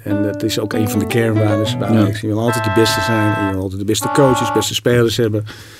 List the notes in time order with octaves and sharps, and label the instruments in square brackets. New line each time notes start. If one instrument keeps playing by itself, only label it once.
[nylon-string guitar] D4
B3
A3
G4
E4
C#5
B2
D4
E4
[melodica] C5 E5 A5
C#4 D4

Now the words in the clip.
En dat is ook een van de kernwaarden bij Ja. Ajax. Je wil altijd de beste zijn. En je wil altijd de beste coaches, beste spelers hebben.